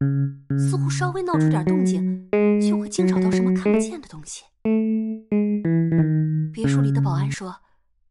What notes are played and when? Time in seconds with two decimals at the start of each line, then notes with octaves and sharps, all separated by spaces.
0.01 C#3
0.50 C#3
1.34 D#3
1.67 F#3
2.33 G#3
2.99 F#3
3.16 F#3
3.33 F#3
3.65 G#3
3.74 A3
4.65 A3
5.32 G#3
5.65 E3
5.92 E3
5.98 D#3
6.64 C#3